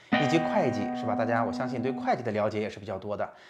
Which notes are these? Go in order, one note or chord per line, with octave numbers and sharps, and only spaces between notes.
B3 D#5 G5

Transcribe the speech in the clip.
以及会计是吧？大家我相信对会计的了解也是比较多的。